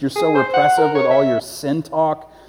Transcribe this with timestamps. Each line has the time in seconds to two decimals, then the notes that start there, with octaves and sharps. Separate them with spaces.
0.16 G#4
0.35 C5
0.53 F#5
0.78 A#4
0.95 C#5
1.10 E5